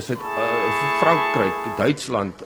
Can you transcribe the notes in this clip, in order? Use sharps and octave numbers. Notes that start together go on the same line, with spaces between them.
A3 E4 G#4 A5 B5 C#6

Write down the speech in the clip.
Suid uh, Frankryk, Duitsland,